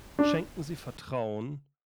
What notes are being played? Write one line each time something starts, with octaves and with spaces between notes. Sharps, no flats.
D4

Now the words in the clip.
Schenken Sie Vertrauen